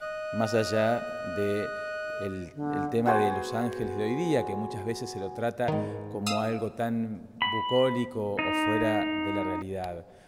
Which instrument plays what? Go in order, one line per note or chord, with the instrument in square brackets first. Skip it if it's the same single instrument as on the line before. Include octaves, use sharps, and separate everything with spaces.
[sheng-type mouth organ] D#5 F#6
[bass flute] D3
[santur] B3 F#4 G#4 C5
[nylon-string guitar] G#2 B3 [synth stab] D#3
[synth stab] F5 D#6 E6
[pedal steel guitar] B5
D#4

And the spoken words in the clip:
Más allá de el, tema de los ángeles de hoy día, que muchas veces se lo trata como algo tan bucólico o fuera de la realidad.